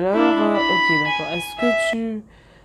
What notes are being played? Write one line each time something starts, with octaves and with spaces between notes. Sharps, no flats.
D4 E4
B5
G#5
E5